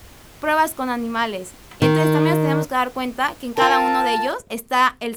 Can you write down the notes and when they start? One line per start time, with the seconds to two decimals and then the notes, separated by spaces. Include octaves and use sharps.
1.82 D#3
3.57 F4 A#4 A5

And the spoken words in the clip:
pruebas con animales. Entonces también nos tenemos que dar cuenta que en cada uno de ellos está el